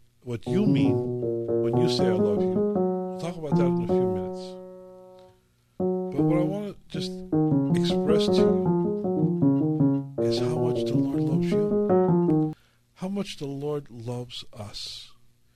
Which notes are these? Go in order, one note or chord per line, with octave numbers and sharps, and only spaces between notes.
B2
C#3
C#3
B2
B2
A#2
A#2
B2
F#3
G#3
F#3
G#3
F#3
F3
F#3
F#3
D#3
F#3
D#3
C#3
F3
F#3
G#3
F#3
G#3
F#3
F3
G#3
F#3
D#3
F3
C#3
D#3
C#3
A#2
B2
B2
A#2
C#3
D#3
F3
G#3
G#3
F#3
F3
D#3